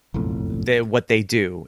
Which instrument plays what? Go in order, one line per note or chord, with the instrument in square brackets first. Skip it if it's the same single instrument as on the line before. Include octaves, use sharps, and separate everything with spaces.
[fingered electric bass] F#1 B1 F2 A2